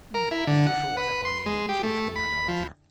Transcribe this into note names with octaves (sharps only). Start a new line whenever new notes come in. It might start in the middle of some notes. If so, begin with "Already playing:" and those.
A#4
E4
D3
F#5
B4
C6
G#3
G4
A3
B5
F3